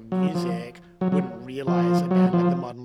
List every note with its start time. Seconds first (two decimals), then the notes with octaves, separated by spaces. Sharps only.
0.12 F#3
0.35 F3
1.01 F#3
1.12 F#3
1.67 F3
2.11 F#3
2.33 F3